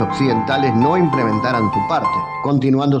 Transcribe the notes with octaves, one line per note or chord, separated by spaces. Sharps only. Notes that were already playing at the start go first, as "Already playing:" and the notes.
Already playing: G2 E3 A3 E4 G5
C6
A5
G5
A5
D3 A3 C4 E4 C6
C6
C6
A5
C6